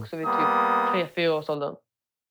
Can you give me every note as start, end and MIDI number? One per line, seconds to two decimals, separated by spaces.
0.23 1.01 55
0.23 1.01 58
0.23 1.01 59
0.23 1.01 87